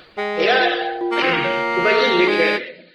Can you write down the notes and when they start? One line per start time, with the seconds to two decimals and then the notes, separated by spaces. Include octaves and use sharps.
0.17 G#3 G5
0.38 A#4
0.60 F4
0.81 G5
1.01 F4
1.12 A#3
1.23 C4 G5
1.33 A#3
1.44 C#5
1.65 F4
1.86 A#4
2.06 G5
2.27 G#3 D#4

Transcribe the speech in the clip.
هي تبين لك